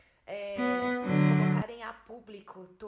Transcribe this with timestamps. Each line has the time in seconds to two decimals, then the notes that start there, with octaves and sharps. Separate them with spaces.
0.57 B3
1.03 D3 F#3